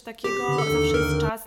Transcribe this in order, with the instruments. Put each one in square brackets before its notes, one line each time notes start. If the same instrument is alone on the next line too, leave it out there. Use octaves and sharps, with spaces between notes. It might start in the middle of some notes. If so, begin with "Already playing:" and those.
[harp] C4 [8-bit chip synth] G4
[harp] D3
[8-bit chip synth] A4
[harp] D#2
[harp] D#2 [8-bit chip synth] A#4